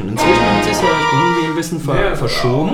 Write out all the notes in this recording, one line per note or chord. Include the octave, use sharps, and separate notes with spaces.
B1 E2 A#2 F3 D#4 G#4
A#4 B5 D6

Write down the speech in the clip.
Und inzwischen hat sich halt irgendwie ein bisschen ver Ja, verschoben.